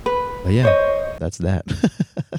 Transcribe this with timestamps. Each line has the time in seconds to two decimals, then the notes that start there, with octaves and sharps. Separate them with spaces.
0.06 B4
0.63 C5 C#5 D#5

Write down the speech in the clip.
but yeah, that's that.